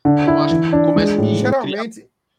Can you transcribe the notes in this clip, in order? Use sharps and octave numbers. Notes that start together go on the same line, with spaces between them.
D3
E4
E3
D4
G#3
A2